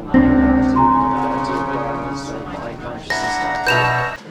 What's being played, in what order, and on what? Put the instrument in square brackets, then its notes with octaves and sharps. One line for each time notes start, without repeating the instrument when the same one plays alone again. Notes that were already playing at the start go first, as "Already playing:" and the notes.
[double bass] C#2 C3 [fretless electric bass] C4 D4 [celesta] A#6
[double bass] C#3 [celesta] G#5 A#5 C6
[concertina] D4 F#5 A#5 [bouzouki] E4 [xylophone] A#6
[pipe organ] B2 A#6 [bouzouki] B4 E5 [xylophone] G6 E7 F7